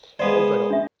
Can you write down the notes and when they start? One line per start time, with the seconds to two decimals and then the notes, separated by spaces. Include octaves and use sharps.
0.19 G#3 B3 C5 D5 F5
0.70 D4 E5